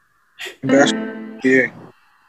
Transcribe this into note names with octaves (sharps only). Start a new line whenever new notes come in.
C4
E4
A3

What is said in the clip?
basketball? Yeah.